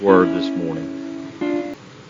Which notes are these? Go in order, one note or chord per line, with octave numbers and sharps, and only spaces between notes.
C#4 E4
D4 F4